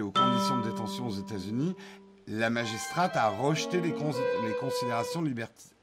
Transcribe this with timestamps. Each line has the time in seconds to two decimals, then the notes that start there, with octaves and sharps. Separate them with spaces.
0.16 G3 E6 G7
2.61 G5 C6
3.09 E5
3.53 A#3 C#4
4.13 B4 C5
4.61 B4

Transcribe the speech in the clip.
aux conditions de détention aux États-Unis, la magistrate a rejeté les, considérations